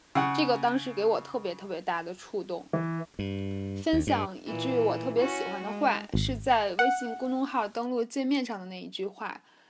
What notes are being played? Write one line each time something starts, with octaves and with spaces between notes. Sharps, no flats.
C#3 F#5
E3
G2
D#2
G2
A#2 E3
C#4 F#4
G#3
G#1
F#5